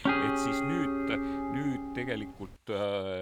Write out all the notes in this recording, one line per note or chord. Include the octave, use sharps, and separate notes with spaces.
C#4 G4 G#4